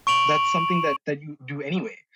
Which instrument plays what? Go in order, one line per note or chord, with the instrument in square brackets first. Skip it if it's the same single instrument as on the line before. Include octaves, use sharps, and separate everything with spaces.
[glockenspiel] C#6 D7 F7 F#7